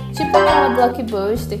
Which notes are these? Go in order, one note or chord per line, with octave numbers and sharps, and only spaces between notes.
G#5
G4 D5 B5 C6 E6 G6
F#5 G#5 A#5 C#6 G6 G#6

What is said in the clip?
tipo aquela Blockbuster